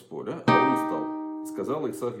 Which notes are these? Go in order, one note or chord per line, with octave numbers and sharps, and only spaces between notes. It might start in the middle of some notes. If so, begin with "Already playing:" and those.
D#4 G4